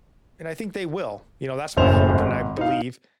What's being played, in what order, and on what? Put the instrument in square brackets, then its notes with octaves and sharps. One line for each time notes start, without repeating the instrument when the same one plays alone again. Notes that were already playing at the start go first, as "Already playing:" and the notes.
[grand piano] F#1 F#2 A2 C5 F7
G#1
D#4 F5